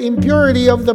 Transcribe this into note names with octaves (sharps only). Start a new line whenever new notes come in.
G1 F#2 F#3 D4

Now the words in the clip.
impurity of the